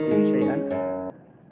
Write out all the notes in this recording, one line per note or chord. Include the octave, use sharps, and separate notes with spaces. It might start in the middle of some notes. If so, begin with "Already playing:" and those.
Already playing: D#3
G#3
C#4
F#2